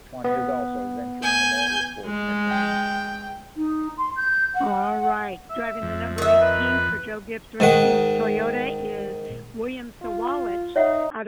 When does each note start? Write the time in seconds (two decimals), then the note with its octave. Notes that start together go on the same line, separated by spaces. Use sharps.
0.24 B3
1.22 G#5 G6
2.06 G#3
2.50 G5
3.56 D#4
3.97 C6
4.16 G6
4.54 F#5
5.50 E5
5.82 F2
6.18 D#3 E5
6.42 B4
7.60 G#2 D#3 F#5
10.02 F4
10.76 D#4 C#5 E5 F#5